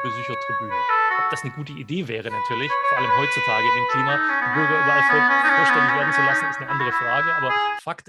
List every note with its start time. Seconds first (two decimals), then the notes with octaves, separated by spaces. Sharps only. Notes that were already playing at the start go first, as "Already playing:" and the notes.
Already playing: C#5
0.71 B4
0.90 A4
1.10 F#4
2.30 B4
2.50 B4
2.70 C#5
2.83 C#5
2.97 B4
3.10 B4
3.90 A4
4.09 D#4
4.29 C#4
4.41 B3
4.54 C#4
5.09 B3
5.29 C#4
5.44 D#4
5.49 C#4
5.69 B3
5.89 C#4
6.01 D#4
6.09 C#4
6.29 D#4
6.39 C#4
6.69 E4
6.80 F#4
6.91 E4
7.49 G#4